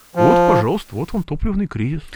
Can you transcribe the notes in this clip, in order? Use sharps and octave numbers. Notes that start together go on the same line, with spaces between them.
F3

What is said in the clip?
Вот, пожалуйста, вот вам топливный кризис.